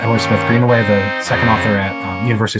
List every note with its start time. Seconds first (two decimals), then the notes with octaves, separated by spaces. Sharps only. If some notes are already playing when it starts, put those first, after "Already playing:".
Already playing: A#3 C#4
0.11 G2 D#3
0.67 C4 D#4
1.23 F2 C#3 F3 C4 D#4
1.80 A#3 C#4